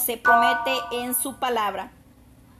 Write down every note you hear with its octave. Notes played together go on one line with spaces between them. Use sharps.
F5 A#5 B5 D6 F#6